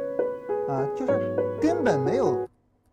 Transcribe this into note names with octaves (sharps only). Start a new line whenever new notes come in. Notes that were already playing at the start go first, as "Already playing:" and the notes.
Already playing: C#3 B4 C#5
B4
G#4
G#4
G#2 F#3 B3 C#5
B4
A#4
G#4
G#4
F#4
F#4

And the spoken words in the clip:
啊，就是根本没有